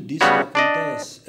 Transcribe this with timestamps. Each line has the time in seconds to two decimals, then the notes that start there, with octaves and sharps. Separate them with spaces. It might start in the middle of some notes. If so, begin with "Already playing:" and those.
0.21 C#3 G3 B3 F#4 C#5
0.55 D4 D5 D#5